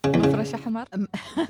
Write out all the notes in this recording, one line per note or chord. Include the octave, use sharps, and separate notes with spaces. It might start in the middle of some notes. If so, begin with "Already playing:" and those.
C#3
E2
C#3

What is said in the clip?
مفرش أحمر؟